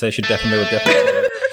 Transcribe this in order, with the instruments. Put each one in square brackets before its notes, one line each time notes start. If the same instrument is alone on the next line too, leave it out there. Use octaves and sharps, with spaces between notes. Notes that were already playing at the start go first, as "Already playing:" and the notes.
[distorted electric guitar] A3
[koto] B4 D#5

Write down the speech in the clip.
They should definitely would definitely tell you.